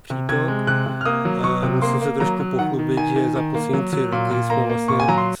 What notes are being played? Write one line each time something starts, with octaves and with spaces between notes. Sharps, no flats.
C3
C3 G#6
G#3
C3 F#6
C3
F6
A#3 D#6
F#3
F#3 C#6
C3
A#3 C6
A#3
F#3 A#5
F#3
D#3 F#5
D#3
D#3 G#5
D#3
D#3
A#3
F#3
F#3
A#2
A#2
A#3 A#5
A#3
A#2 C#6
G#5
F#3 A#5
C6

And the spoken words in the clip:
přítok. Eh, musím se trošku pochlubit, že za poslední tři roky jsme vlastně, co